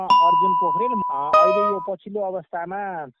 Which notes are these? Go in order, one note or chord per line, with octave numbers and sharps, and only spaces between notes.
B5
D#5 D#6